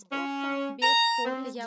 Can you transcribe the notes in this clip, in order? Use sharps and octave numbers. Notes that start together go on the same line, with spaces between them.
C#4
A#5
C4